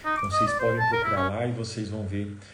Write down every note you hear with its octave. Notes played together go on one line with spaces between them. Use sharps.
D#4
D6
D#5
D5
C5
A5
A#4
E4
C#4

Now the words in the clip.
Então vocês podem procurar lá e vocês vão ver